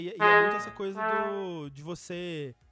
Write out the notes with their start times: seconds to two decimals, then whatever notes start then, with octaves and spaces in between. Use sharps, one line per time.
0.21 G#3
0.96 A3